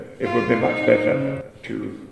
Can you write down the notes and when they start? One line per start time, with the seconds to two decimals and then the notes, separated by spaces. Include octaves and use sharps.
0.23 F4
0.60 D#4
1.08 C#3